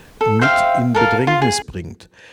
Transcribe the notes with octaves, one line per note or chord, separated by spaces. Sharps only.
A4
C5 E5 F5 G5
A4 A#4 F5
F4
G#4